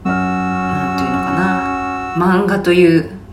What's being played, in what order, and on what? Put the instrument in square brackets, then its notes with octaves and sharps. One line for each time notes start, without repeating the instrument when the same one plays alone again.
[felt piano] F#2 F6 [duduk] C#4 [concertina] F#4 E6